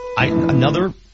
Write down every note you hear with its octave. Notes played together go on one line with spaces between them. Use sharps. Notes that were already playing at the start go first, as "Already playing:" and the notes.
Already playing: B4
A#1 A2 E3